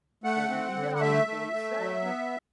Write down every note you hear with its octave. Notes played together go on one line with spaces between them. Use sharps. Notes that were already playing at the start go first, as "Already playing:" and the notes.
A3 F#5
C4
D3
F#5
A3 E5
A3
A3
F#3
B3